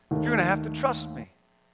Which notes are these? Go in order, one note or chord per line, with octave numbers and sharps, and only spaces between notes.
D#2 D#3 A3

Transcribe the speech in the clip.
you're going to have to trust me.